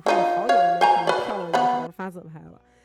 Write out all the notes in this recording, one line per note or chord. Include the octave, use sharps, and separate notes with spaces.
D3 D#4 F4
C#5 F5
C5 G#5 A#5
B4 D5
B3 F#5 B5